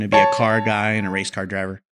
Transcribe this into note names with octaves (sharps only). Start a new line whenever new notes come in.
C#5 A5